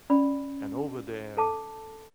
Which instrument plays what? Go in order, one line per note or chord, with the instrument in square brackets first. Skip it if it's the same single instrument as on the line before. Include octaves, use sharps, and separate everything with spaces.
[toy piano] C#4 D5 B5
A4 A5 D6